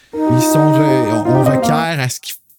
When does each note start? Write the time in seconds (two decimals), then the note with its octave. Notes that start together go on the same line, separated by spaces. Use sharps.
0.13 D#4 A#4
0.26 G4
0.38 F4
0.51 G4
0.88 G4
1.25 D#4 F4
1.35 G4
1.43 C4 D#5
1.54 C5
1.62 A#3 F5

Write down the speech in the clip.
Ils sont. re- on requiert à ce qu'ils